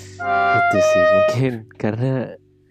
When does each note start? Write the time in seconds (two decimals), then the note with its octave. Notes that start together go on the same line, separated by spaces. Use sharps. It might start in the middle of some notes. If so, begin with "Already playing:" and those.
0.20 G3 C4 G4 F5
0.74 D#5